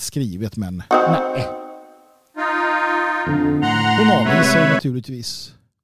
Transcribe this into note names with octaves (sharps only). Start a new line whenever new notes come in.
C4 D#4 F#4
D#4 F4
F2 D3
A2 F#5 A#5 C6
C3 G#3 B4 C#5 E5